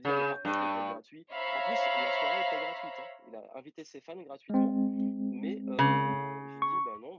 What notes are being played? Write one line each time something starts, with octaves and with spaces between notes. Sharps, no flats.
C#3
G2
C5 C#5 E5 F5 A#5 B5
G#3 C4
C#3
C#6